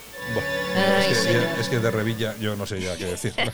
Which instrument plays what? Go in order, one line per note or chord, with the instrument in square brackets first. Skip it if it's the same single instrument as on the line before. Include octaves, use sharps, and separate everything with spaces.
[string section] D2 F#3 C#4 B4 C#5 A6